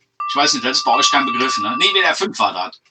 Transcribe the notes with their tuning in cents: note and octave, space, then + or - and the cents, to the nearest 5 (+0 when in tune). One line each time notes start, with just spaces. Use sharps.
D6 +10
D6 -15